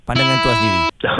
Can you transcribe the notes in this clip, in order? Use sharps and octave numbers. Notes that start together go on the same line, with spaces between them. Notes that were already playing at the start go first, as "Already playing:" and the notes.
E4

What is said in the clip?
Pandangan tuan sendiri.